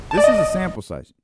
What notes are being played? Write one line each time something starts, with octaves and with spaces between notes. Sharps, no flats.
A5
D5
D#5